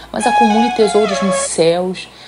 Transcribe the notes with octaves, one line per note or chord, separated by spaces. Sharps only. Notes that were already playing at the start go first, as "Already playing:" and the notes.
G#5
F#5
F5
C#5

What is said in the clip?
mas acumule tesouros nos céus.